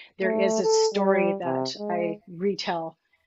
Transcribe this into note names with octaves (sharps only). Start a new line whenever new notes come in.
A3
A4
G3
C3
G#3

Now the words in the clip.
there is a story that i retell